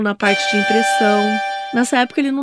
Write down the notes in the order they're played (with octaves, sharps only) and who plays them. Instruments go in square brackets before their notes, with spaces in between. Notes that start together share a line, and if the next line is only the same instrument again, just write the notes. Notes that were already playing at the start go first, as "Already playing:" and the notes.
[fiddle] D5 G5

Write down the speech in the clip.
na parte de impressão. Nessa época ele não